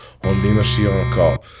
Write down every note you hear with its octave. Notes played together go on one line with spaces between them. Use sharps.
C#2 B2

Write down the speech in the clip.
Onda imaš i ono kao